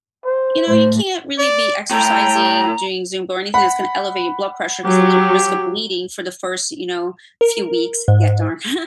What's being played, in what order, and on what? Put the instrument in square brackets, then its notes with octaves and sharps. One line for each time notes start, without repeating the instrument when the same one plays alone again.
[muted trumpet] C5
[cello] A2 [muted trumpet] C5
[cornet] D5
[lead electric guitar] A2 [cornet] G5 [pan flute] A#5
[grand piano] F#5 B5
[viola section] F#3 [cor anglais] G4
[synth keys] A#4
G#2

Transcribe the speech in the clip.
you know, you can't really be exercising, doing Zumba or anything that's going to elevate your blood pressure because of the risk of bleeding for the first, you know, few weeks. Yeah, darn.